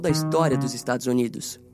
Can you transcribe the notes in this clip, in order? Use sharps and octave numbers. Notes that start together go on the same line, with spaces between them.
D#3
C#3